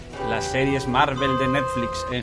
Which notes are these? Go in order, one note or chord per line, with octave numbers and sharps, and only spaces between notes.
C#3 G4 B4
C5 C6 D#6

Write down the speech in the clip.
las series Marvel de Netflix en